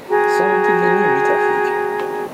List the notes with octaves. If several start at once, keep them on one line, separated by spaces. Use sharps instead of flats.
F#4 G#4 G5 A#5